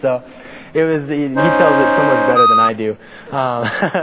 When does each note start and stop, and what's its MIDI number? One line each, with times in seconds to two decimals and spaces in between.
1.36 2.32 61
1.36 2.32 63
1.36 2.32 72
2.36 2.67 87